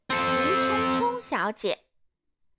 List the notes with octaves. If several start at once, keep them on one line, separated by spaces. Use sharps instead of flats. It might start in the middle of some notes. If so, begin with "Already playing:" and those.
C4 A4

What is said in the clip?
急匆匆小姐，